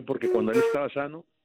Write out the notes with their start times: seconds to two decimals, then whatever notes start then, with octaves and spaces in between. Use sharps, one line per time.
0.23 F#4
0.54 A#4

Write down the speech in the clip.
Porque cuando él estaba sano,